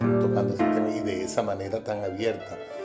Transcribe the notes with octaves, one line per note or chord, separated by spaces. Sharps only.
A#2 G3
A3 D#4 F4